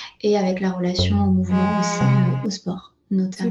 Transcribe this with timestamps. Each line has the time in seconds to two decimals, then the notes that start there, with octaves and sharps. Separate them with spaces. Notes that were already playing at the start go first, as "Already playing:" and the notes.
0.99 F#2
1.48 F3 G#3
2.01 C3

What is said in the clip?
et avec la relation au mouvement aussi, euh, au sport notamment.